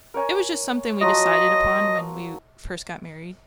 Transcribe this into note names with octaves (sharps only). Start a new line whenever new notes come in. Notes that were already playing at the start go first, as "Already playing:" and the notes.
A#4 C#5 G#5
F3 F#3 F4 D#5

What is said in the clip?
It was just something we decided upon when we first got married.